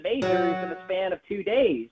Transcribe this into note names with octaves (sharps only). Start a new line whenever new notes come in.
F#3